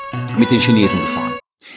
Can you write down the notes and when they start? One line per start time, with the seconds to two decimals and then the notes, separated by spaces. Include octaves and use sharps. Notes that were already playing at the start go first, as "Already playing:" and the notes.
Already playing: C#5
0.13 B2
0.29 B2
0.37 A2 B4
0.59 B2
0.82 A3 C#5
0.90 B3
0.96 A3
1.06 B3